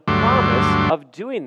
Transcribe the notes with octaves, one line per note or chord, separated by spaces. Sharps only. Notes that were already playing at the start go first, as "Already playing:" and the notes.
D2 G2 F#3 A3 C6 D6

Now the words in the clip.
promise of doing